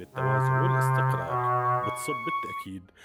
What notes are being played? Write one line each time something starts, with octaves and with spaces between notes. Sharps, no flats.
C3
B2
C#6